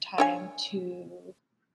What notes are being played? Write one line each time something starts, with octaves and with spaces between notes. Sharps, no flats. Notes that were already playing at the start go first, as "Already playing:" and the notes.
D4 C#5 G#5